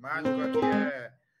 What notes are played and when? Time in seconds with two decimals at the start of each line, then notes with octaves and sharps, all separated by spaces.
0.25 C4 C5
0.44 C5
0.54 A#4
0.62 C4 G#4
0.72 G#3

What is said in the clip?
Mágico Boa. aqui é